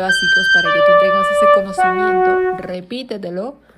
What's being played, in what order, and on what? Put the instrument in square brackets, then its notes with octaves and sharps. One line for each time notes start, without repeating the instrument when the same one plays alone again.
[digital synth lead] G6
D5
F#4